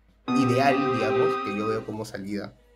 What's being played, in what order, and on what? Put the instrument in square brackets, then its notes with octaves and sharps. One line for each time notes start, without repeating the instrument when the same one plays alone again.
[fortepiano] B2 [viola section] C4 G4 [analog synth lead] D#6